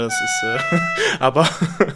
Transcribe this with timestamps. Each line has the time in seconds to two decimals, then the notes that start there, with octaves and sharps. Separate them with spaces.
0.11 F#5
0.56 E5